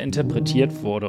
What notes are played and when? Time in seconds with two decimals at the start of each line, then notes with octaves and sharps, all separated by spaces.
0.08 F#2
0.15 D3
0.23 B2
0.30 D#3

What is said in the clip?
interpretiert wurde